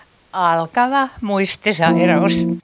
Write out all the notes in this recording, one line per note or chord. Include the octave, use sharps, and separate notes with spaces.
F3 A#3 E4